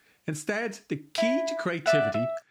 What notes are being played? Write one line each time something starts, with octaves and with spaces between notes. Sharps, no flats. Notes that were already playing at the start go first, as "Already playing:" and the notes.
E4
D5 E5 F#5
E5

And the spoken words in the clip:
Instead, the key to creativity